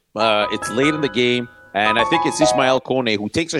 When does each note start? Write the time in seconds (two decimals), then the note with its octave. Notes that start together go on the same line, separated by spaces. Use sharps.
0.20 G#5 B5
0.42 B5 D#6
0.62 E6 G#6
0.82 D#6 F#6
1.86 B5 D#6
1.99 A5 C#6
2.13 G#5 B5
2.41 D#5 F#5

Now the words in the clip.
uh, it's late in the game, and I think it's Ismael Kone who takes a